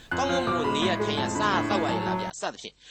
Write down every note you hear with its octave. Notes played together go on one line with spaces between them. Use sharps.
F2 F#6
F3 F6
B2 D6
G#3 B5
A2 B5
G#3
F2 A5
D3 B5
A2
A2 G#5
F#3 A5
F#3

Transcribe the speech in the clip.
ကောင်းကောင်းမွန်မွန်နေရထိုင်ရစားတောက်ရရလားဗျစသဖြင့်